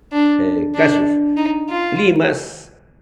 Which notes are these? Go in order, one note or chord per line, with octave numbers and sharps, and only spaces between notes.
D4
D4
D#4
F4